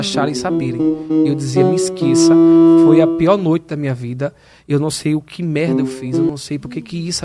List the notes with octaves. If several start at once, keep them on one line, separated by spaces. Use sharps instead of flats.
C3
B2
E3
D#3
D#3
F#3
E3
C3
E3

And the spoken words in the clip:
acharem e saberem. E eu dizia, me esqueça, foi a pior noite da minha vida. Eu não sei o que merda eu fiz, eu não sei por que, que isso